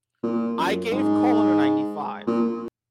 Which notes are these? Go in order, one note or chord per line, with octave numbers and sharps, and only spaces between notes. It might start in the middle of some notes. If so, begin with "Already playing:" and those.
A#2
F#2
G#2
A#2